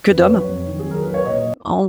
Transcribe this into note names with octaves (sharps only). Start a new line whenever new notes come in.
F2 B4
F#3 C#5
F2
D#3
G#4
F#3 A#4
F#3 B4
C#5
A#2 D#5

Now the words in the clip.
que d'hommes. En